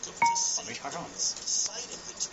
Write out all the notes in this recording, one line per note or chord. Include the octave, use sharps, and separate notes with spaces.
A#5 C#7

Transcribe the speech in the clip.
啊，没插上呢。